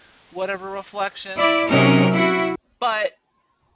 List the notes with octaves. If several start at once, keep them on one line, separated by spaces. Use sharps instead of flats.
E4 D5
C3 F#3 C#4 D#4 A#4
E4 F#4